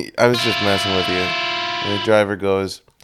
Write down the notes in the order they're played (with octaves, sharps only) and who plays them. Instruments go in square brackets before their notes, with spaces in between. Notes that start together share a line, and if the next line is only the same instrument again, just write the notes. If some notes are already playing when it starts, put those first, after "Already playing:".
[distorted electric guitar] E4 F4